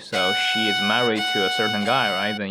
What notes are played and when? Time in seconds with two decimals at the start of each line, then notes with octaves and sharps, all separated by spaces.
0.13 F#5
1.17 F#5
1.84 F#5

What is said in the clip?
so she is married to a certain guy, right? Then